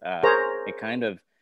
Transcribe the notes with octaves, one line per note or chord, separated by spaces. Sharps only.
G#4 A#4 C5 C#5 A#5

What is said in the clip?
Uh, it kind of